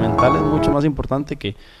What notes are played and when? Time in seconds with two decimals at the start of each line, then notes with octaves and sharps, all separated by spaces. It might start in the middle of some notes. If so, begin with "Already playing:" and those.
Already playing: E1 E2 C#3 F#3 E4
0.18 E1 C#6
0.58 E4